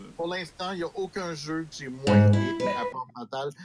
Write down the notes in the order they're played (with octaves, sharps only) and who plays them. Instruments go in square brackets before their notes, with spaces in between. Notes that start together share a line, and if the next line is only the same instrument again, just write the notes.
[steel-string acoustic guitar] G#2
E4
B4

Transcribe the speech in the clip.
pour l'instant, il y a aucun jeu que j'ai moins et Ben- à part Fatal